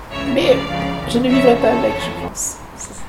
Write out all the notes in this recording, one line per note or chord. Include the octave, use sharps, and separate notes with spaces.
C#2 C#3 E3 C#5 E5
D2 C#3 F3 D5 F5
C#2 C#3 F3
C#2 C#3 E3
C#2 C#3 F3 C#5 E5
F2 E3 A4 C#5
F2 E3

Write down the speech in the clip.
mais je ne vivrai pas avec, je pense.